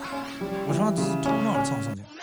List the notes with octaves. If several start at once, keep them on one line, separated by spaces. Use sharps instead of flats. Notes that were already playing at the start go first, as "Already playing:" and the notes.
Already playing: C#4
C#4
G3
E3
C#3
C#4
C#4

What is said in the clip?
我身上都是涂 上了，蹭上去，